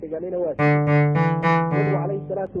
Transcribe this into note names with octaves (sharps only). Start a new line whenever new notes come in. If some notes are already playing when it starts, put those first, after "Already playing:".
D3
D3
E3
E3
D3